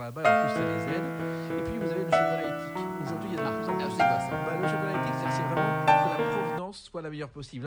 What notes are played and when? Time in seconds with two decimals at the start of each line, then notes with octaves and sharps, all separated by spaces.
0.25 A3 D#5 F5
0.56 E3
0.88 E3
1.19 E3
1.50 E3
1.81 E3
2.12 D4 E5 F#5
2.44 D4
2.75 F#3
3.06 A2
3.38 A3
3.69 F#3
4.00 C3 F5 G5
4.31 D#3
4.63 D#3
4.94 C3
5.26 C3
5.57 D#3
5.88 D4 G5 A5
6.19 A#3